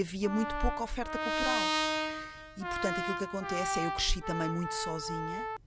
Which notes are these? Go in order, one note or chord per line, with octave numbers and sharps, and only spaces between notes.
D4
D#4
F4
G4
A4
A4
A4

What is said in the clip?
havia muito pouca oferta cultural. E, portanto, aquilo que acontece é eu cresci também muito sozinha,